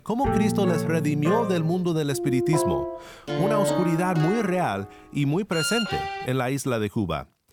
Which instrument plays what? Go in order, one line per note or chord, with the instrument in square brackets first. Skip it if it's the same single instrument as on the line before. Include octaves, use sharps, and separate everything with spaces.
[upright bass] A#2 F3 [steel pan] G4 A4
[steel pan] A4 C#5
G#3 C5 D5
[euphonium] F4
[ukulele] E4 C5 B5
[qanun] D3 F4
C#4 D#4
F#4 G#4
[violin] F6
G4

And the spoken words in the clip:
cómo Cristo les redimió del mundo del espiritismo, una oscuridad muy real y muy presente en la isla de Cuba.